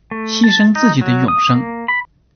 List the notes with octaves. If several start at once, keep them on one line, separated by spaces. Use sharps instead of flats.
A3
A5
D#4
F#3
D#6
A#3
B5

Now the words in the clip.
牺牲自己的永生。